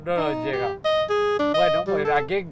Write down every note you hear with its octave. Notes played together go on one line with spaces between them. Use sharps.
D#4
G4
D#5
G#4
D4
D#5
G3
A4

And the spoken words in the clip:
no nos llega. Bueno, pues a quién